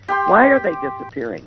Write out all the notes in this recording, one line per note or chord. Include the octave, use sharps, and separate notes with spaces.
G4 G5 C6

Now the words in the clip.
Why are they disappearing